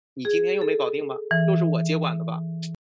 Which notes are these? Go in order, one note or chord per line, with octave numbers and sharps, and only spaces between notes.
G#4
A4
E3